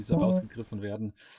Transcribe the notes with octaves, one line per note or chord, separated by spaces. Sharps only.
E3
D4
F#3